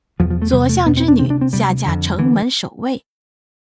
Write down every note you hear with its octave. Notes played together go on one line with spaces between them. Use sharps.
E2 B2 F3
F3
A3
E2 C3 G3
A3
E2 B2 B3
C4
D4
D2 C3 C4
D4
C4
D2 C3 G3
F2 D3
D3 E3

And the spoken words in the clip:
左相之女下嫁城门守卫。